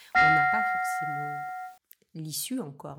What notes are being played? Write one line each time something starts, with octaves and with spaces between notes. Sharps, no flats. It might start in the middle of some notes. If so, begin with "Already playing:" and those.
F#5 F6 A#6 C7